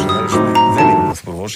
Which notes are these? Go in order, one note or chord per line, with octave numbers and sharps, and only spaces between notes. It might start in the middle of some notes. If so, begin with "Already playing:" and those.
Already playing: F#2 D3 G3
D#6
A2 F#3 C4 D#4 D6
A#5
G2 D#3 F#3 A3 A5